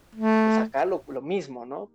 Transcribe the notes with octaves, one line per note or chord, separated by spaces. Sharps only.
A3